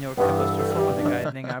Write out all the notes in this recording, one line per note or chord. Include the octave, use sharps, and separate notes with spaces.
G2 E3 G3 B3 B4
A4
A4
G4
D4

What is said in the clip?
gjort katastrofala guidningar,